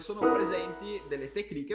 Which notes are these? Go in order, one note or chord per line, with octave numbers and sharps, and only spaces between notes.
E4 A#4 B4 F#5 B5 D#6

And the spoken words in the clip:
sono presenti delle tecniche